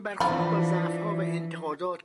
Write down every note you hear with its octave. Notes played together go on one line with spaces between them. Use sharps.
D3 E3 F3 D4 F4 B5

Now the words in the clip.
برخورد با ضعفها و انتقادات